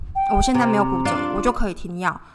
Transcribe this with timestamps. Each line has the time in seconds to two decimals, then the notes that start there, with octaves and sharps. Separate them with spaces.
0.15 G5
0.54 C3 A#5
1.05 D4 F4 D5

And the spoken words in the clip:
我现在没有骨折，我就可以停药。